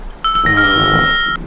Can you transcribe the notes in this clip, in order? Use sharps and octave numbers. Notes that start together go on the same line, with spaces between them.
E6
E6
A#6
F6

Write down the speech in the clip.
э,